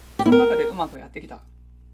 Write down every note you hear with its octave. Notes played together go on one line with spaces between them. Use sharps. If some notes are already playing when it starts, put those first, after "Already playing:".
G4
E4
A#4